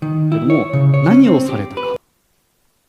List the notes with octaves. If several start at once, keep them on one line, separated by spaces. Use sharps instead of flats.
D#3
E4
C#5
C#3
C#5
C#4
C4
G4
B4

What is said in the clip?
けども何をされたか。